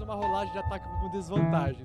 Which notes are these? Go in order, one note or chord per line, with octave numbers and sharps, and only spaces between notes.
A5
E3